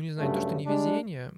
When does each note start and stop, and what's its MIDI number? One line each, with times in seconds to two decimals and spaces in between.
0.19 0.58 43
0.19 0.58 49
0.19 0.58 54
0.19 0.58 57
0.66 0.97 55
0.66 0.97 56
0.66 0.97 62